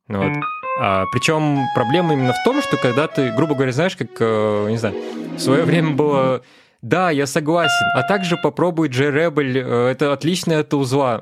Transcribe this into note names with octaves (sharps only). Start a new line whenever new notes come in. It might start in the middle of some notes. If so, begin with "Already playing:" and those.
D3
D#6
C5
C#6
G#5
F#5
C#5
E5
F#4
C5 C#5 D#5
A#3 D#4 F#4 G#4 B4
E3 C4 C#4 D#4 F4
C#3 E3 F3 G3 A3 C4
F5